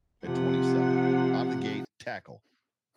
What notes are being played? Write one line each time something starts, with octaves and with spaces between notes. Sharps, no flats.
C3 F3 F#5